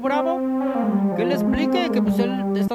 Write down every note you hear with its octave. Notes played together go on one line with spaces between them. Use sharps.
C4
C#4
C4
A#3
G#3
G3
F3
G#3
C4
C4
A#3
G#3
G3
G3